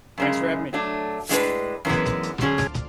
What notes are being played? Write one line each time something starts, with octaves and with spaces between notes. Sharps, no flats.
F#2 C#3 G#3
F#3 A3 D4
A2 G#3 D4 G#4 B4
F#2 E3 G#3 B3
D3 F#3 C#4 G#4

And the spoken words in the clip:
Thanks for having me.